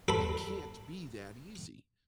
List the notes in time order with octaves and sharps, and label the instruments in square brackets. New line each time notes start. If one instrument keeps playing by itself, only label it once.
[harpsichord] A4 B5